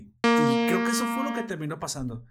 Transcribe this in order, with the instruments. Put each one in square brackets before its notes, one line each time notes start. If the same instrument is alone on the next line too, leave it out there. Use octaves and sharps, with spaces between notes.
[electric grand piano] A#3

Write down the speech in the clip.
Y, creo que eso fue lo que terminó pasando.